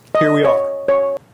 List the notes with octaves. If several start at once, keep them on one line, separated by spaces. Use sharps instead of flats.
D#5
C#5
C#5